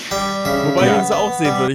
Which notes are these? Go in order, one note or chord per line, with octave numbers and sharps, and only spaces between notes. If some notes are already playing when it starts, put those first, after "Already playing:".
G3 G5
C#3 E5
B3
B3
G3